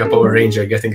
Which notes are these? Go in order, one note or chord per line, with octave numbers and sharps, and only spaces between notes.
A4
A3
G3
D4
G#4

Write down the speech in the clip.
a Power Ranger getting